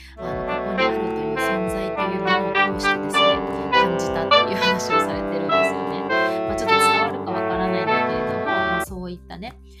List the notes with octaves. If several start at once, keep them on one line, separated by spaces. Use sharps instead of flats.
B2 F#3 A3
D4
A2 F#3 A3 C4
A2 E3 A3 C4
A2 G3 D4
F#4
G2 D3 G3 G4
G4
F#2 D3 G3 D5
C3 E3 G3 B4
B2 A3 D5
B4
G2 E3 G3 A4
F#2 D3 G3 E5
A2 F#3 A3 C5
F#2 D3 G3 A4
A2 F#3 A3
B2 A3 A4
A2 F#3 A3 G4